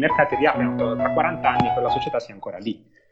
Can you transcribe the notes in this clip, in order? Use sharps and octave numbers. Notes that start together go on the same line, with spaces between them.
B5
G#5
B2 B3 C#5
C#5
E5
F#5
G#5
F#5
G#5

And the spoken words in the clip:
mercati riaprono tra 40 anni e quella società sia ancora lì.